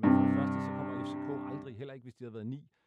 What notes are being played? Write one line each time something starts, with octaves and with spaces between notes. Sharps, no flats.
G2 C3